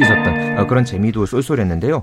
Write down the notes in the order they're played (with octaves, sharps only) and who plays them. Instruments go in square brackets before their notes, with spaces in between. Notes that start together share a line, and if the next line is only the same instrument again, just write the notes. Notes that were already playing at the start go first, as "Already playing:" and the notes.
[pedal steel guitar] D3 A#3 D#5 A5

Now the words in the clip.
있었던 어, 그런 재미도 쏠쏠했는데요.